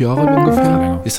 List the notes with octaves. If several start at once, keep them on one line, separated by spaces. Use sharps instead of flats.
D4
C#4
F4
A#3
C4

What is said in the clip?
Jahre ungefähr? Länger. Ist